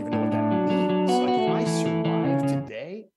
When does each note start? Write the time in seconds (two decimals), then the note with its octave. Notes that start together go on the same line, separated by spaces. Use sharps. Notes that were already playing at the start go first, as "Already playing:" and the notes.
Already playing: D4
0.13 A2
0.32 A2
0.51 F#3
0.70 F#3
0.89 F#3
1.09 B3 F#4
1.28 F#4
1.38 A3
1.47 E3
1.66 E3
1.86 E3
2.05 E3
2.24 C#3 C#4
2.43 C#3